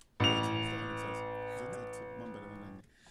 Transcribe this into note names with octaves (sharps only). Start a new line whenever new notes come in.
A1 F7